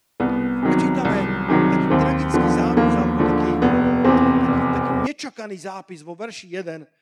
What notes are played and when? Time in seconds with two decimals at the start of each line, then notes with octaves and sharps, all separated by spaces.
0.20 C2 B3
0.62 C3 D#3 F#3
1.05 C2
1.48 C3 D#3 F#3
1.90 D#2 C4
2.34 D3 F3 B3
2.76 D#2 A#3
3.19 D3 F3 A3
3.62 F1 B3
4.04 E2 C3 C4
4.48 F1
4.90 C3